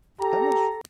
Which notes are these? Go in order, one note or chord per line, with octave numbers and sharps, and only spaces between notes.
G4 A4 A#5